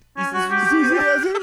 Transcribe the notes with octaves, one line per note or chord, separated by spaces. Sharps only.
C#4
F#4
G4
G4
G4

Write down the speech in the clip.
Y se suicida. Sí, sí, así